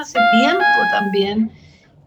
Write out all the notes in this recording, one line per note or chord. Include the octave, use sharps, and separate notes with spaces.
F5
G#5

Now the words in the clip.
hace tiempo también